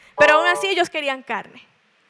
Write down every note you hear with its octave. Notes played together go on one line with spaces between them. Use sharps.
A4 D5 G#5 B5 D6